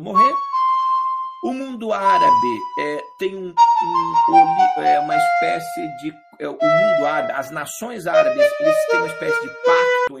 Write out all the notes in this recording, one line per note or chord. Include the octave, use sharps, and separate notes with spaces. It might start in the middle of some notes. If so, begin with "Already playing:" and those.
C#6
C6
B5
A#5
A5
C6
A#5
G5
F#5
F#5
F5
E5
D#5
D5
D#5
A#4
A#4
B4